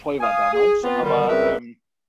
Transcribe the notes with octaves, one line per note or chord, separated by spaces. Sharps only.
F5 G#5 D#6
G#4
B3 C4 F4
A#2 D3 D#3 G3
C#2 G3 C4 A#4 B4 E5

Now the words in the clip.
voll war damals. Aber ähm,